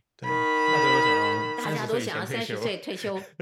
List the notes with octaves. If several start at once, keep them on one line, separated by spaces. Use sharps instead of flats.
D#3 B5